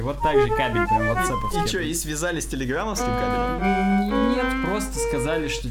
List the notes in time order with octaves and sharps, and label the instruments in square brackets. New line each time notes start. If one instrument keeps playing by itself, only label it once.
[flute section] A#5
G#4
A4
F4
A5
D5
F#4
C6
G#4
[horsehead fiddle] B3
G3 F#5
C#4 B4
C4
A#4